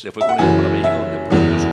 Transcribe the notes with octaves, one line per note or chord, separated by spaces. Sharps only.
E5
F#5
F#1 F#2 E3 G#5
E5
F#1 E2 E3